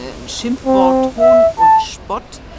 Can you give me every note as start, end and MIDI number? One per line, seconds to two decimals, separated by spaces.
0.65 1.06 60
1.19 1.47 76
1.59 1.80 81